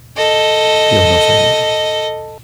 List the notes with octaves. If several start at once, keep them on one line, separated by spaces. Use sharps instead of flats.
A4 D#5